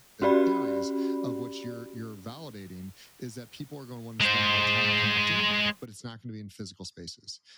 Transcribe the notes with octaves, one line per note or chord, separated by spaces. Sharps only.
C#4 F#4 G4 D5 B5
G#3 C5